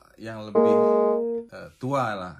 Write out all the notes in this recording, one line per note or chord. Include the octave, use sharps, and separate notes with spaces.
G#3 A#3